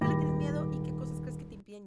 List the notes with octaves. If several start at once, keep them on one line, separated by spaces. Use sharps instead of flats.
D#1 G#2 G5 B5 D6 A#6